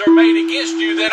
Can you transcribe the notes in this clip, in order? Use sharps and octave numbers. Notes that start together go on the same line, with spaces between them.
E4